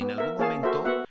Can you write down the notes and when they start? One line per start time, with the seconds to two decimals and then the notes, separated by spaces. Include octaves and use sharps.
0.01 B3
0.18 A#4 E5
0.39 A#3 G#4 C#5 F5 A5
0.63 F#4 A4 A#4 C5 E5
0.85 B3 F#4 E5 F#5